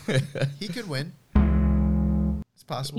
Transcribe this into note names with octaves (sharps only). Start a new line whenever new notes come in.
C#2 E3 G#3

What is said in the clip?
he could win. It's possible.